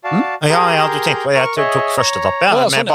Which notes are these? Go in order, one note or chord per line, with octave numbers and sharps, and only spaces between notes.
F#4 D5 F5 A5
G4 G#4 A#4 A#5 C6 G6
A#4 C#6
G#4 C#5 D#5 E5
C#5 A#5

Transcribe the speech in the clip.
Mm? Ja, ja, du tenkte på Jeg tok første etappe, Å, ja, med sånn, ja.